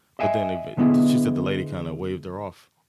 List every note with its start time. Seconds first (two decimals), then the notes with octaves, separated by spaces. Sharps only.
0.19 D#5 E5 G#5
0.77 D3 G#3 B3 E4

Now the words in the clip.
but then if it, she said the lady kind of waved her off